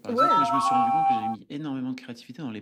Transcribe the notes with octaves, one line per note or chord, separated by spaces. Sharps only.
E6
A#5
F5
C#6
G5